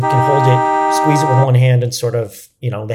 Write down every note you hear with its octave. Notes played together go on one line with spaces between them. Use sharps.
D#4 G4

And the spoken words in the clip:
You can hold it, squeeze it with one hand, and sort of, you know, the